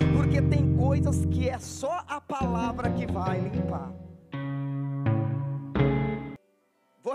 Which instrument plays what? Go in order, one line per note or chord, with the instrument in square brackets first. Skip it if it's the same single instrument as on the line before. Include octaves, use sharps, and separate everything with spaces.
[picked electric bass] F1 C3 D#3
[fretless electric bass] D#2 F3 B3
E1 B3
A1 F#2 A#2 F3
F2
A#2 C#3 F3 F#3
F2 E3 F#3
[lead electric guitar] C#3
[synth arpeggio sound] A2
[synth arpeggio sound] B1 C#3 [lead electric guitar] A3 G#4